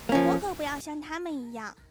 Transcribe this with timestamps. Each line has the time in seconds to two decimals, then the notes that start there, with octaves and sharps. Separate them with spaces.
0.09 A#3
0.12 C#4
0.15 F3